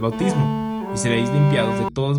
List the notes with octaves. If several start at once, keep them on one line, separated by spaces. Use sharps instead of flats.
A3
B3
A3
F#3
G3